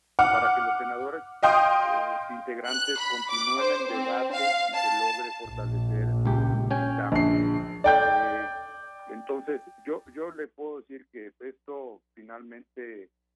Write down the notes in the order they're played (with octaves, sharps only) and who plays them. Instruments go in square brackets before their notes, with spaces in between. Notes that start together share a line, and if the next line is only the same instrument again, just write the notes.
[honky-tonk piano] F#5 D6 F6
D#5 F5 G5 C6 D#6
[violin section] F#6
B5
D6
C5
C4
F5
A5
[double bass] A#1
[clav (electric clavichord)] C#2 G4
C#4 G5 G#5
[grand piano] A#1 C7
[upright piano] D5 G5 G6